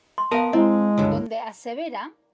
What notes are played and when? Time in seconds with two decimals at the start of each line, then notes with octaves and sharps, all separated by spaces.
0.18 C6
0.31 B3 A#4 D#5 F5 A5
0.53 G#3 C4 E4 D#5
0.98 C#2 G2 D3